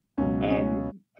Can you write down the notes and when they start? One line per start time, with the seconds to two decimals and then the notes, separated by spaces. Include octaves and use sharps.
0.17 C#2 B2 F#3 C#4
0.50 C#4